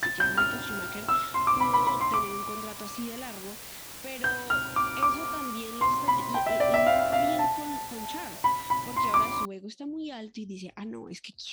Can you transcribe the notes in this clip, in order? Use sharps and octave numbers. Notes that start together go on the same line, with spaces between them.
A6
G6
F6
E6
C6
D6
B5
B5
B5
C6
D6
G6
F6
D6
D6
C6
B5
G5
E5
D5
E5
F5
F5
F5
A5
B5
B5
C6
D6